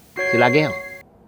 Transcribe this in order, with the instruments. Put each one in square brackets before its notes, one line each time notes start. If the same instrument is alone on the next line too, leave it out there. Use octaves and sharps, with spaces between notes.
[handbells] F#4 C#5 G#6 [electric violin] C7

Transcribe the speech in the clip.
C'est la guerre.